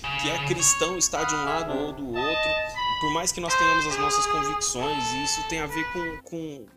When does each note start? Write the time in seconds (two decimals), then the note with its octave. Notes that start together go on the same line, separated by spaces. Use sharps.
0.04 C#3
0.59 C#5
1.17 F5 F#5 B5 D#6 F6 F#6
1.46 G#4 E5
1.67 C3 D4
2.15 D#5 A5
2.76 B5
3.48 C5
3.91 G#4
4.79 A4
5.70 B4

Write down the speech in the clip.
que é cristão estar de um lado ou do outro, por mais que nós tenhamos as nossas convicções, e isso tem a ver com, com,